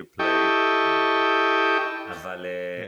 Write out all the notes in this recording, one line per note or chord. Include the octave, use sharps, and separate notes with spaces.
E4 G4 A4 D#5 G5 C#6